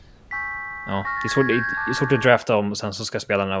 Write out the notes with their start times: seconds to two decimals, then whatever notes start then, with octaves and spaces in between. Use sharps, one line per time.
0.31 G#5 C#6 E6 G6 B6
1.04 G#5 C#6 F6 A#6
1.17 A6
1.28 G#6
1.41 G#6
1.52 G6
1.63 G#6
1.77 A5 D6 F#6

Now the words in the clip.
ja, det är svårt, det är svårt att drafta om och sen så ska spelarna